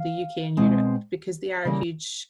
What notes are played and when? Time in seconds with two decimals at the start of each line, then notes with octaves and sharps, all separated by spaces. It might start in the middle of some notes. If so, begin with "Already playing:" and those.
Already playing: F5
0.57 B2 G#3 C4
1.65 C#3 E3 G3 A#3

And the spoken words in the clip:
the UK and Europe because they are a huge.